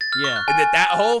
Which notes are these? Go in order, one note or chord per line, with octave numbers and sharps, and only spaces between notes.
A6
F6
C#6
F#6
G#5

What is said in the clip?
Yeah. and that that whole